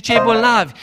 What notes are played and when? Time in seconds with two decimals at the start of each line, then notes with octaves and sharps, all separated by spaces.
0.09 F5
0.15 C3 C5 D#5
0.34 C#5 F5